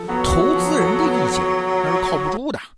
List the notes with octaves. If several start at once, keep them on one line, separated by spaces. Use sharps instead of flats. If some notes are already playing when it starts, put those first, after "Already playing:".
Already playing: F3 A4
F#3 B3
F#4
F3
A4
B3